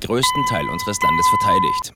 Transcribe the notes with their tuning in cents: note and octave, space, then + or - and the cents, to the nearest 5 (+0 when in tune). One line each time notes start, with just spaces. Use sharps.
B5 +30
B5 +40